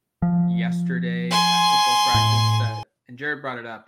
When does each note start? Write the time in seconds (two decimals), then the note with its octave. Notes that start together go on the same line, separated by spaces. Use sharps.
0.22 F3
1.31 G#5 C6
2.14 A2